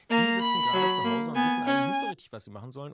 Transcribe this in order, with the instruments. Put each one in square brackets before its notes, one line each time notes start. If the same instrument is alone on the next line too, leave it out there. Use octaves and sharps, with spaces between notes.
[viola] A#3 [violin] A#5
[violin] B5
[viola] F#3
A#3
[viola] B3 [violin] G#5
[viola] C#4 [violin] G#5